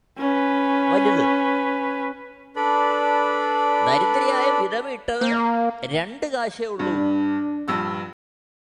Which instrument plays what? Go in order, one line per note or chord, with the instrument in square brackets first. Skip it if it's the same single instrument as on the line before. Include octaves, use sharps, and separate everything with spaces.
[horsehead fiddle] C#4 B4
[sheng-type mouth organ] D4 A4 B4 D5 B5
[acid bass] A#3
[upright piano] G2 [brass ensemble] D4
[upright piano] A#1 G2 E6